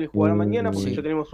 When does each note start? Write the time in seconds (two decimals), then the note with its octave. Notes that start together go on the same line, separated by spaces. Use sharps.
0.15 G#2
0.59 G2